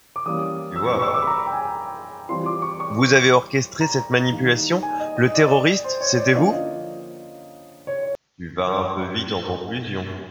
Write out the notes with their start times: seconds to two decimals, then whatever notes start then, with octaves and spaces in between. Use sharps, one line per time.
0.16 D6
0.26 E3 G3 A#3 C#4 D#6
0.76 E6
0.89 E6
1.02 E6
1.14 D6
1.22 B5
1.27 A#5
1.47 G5
1.53 G#5
2.29 E3 G3 C4 F4 C6
2.46 D6
2.62 C#6
2.80 C#6
3.81 A#5
4.32 D#3 G3 A#3 D#4
4.83 G#5
5.00 D#5
5.17 D#5
5.34 D5
5.84 C5
6.01 C#5
6.19 D5
6.35 D3 F3 A#3 C#4 D#5
7.87 C#5